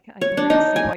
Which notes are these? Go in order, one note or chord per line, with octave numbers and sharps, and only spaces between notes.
C#5
D4
D#4
G#5